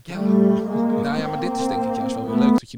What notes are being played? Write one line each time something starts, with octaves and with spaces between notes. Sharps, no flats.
G3 A3
G#3 A#3
A#3 C4
A3 B3